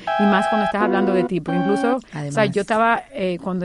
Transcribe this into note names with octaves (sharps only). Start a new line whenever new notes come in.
E5 G5 G#5
B3 F4 F#4
C#4 G5